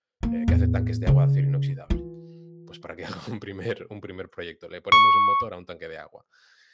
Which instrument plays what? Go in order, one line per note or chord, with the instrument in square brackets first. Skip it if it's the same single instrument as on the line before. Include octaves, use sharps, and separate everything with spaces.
[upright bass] A#3
E2 A2
C#3 D4
E3 F4
[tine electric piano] C#6